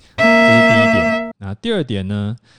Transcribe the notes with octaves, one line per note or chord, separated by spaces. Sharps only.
A#3 E5